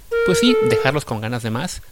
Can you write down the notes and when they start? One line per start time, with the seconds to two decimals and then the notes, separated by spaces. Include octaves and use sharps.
0.11 A#4
0.46 A4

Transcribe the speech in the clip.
pues sí, dejarlos con ganas de más.